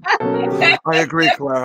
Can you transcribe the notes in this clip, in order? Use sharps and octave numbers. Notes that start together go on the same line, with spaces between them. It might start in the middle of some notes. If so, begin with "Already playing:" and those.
B2 F#3 A#3 C#4 A4
A#4
G4 A4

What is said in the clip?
I agree, Claire.